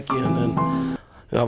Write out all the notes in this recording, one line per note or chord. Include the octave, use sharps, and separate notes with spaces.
C3 D6
E3
E3
E3 C6
C4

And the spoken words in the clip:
ekki en, en það